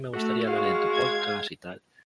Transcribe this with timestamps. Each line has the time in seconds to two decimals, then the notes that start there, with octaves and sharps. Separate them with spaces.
0.13 A3 F#4
0.47 G#3 F#4 F5
0.95 G#6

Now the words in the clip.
me gustaría hablar en tu podcast y tal.